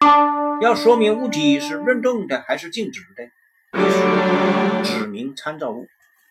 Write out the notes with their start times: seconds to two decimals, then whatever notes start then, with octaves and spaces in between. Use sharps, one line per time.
0.02 D4 A5 D6
3.75 D3 F#3 G3 A3 D4 D5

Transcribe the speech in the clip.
要说明物体是运动的还是静止的，必须指明参照物。